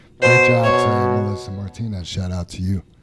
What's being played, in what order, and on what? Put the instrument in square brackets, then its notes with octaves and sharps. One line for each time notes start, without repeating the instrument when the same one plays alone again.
[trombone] B2 [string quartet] C5
[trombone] B2 [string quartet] C#5